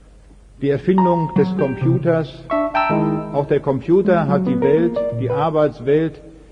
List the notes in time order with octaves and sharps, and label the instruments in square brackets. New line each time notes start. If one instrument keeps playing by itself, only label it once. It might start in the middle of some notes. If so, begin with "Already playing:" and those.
[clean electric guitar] A#5
F#3
G4
C3
[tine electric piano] D4 E5 C#6
E5 G5 A5 A#5 E6
D#3 G#3 D#4 E4
[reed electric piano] G#3
F#3
B3
A#4
A#3
D5
A#2
B4